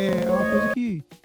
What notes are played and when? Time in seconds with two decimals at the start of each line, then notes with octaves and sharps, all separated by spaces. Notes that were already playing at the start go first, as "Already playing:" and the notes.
Already playing: C5
0.12 A3
0.29 A3 C#5
0.40 D#5
0.46 A3
0.52 C#5